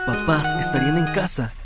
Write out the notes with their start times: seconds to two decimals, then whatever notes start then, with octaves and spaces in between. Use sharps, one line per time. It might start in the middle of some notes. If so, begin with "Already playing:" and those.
Already playing: F#4
0.13 G#3 D#5
0.34 D#3
0.44 F#5
0.55 F3
0.75 D#3 G#4
1.07 D#5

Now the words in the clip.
papás estarían en casa.